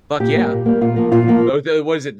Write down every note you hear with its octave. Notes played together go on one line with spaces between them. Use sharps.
A#2 G4
G3 A#3
A#2
G3 A#3
A#2 F4
F3 A#3
A#2 F4
F3 A#3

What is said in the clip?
Fuck yeah. The- the- What is it?